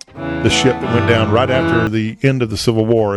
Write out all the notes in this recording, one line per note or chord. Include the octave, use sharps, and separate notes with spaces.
E2 C#3 E3
A3 B3
G2 E3 G3 A3
G3
F2 C#3 E3 G#3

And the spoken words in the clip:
the ship that went down right after the end of the Civil War.